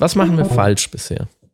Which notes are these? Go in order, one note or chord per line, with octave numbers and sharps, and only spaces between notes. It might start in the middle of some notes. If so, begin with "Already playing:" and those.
E4
G3
B2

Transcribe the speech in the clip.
Was machen wir falsch bisher?